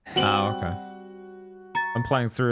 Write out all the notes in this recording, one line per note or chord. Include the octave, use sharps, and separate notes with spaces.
G3 C4 F#4 D5 F#7
A#5 C#6 A6